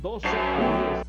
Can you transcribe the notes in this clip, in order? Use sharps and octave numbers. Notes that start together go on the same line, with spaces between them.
F#2 C5 A5 C7
A3 B3 G5